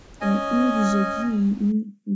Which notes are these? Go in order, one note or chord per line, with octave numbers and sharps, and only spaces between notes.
C#4 D#5 G#5